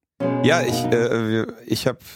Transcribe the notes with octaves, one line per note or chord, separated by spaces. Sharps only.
B2 G#3 B3 C#4
B2 A#3 D#4
D#4